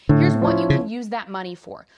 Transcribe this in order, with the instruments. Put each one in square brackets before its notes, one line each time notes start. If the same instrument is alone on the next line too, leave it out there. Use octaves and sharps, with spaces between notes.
[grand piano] A2 [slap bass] D3
[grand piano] F3 C#4 E4
[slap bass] C#3